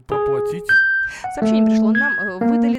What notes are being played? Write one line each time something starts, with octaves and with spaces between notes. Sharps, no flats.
G#4
G6
F#5
A3
G#6
A#3